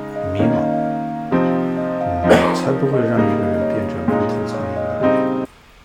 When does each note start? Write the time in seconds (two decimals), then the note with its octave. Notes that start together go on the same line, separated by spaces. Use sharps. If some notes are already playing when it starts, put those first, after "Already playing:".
Already playing: C#3 G#3 D#4
0.11 F5
0.16 D#5
0.39 D#3 A#3 C#4 F5
0.51 D#5
0.62 F5
0.73 F5
1.31 C3 F3 C4 D#4
1.77 D#5
2.01 F5
2.23 F3 C4 D#4 D#5
2.47 C#5
2.63 C5
2.70 A#4
2.93 D#5
3.16 C#3 G3 A#3 D#4 F5
3.39 D#5
3.61 C#5
4.08 A#2 G#3 D#4
4.54 C#5
4.76 D#5
5.00 C#3 G3 C4 D#4 D#5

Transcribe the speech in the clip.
迷茫，嗯，才不会让一个人变成无头苍蝇的